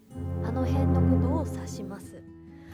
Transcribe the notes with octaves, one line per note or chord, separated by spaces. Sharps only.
F2 C#3 C4